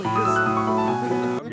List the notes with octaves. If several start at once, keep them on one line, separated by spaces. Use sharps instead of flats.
A2 B5
D#6
F#3 A3 E6
F#6
A2 D#6
C#6
F#3 A3 B5
A5
B2 G#5
F#3 B3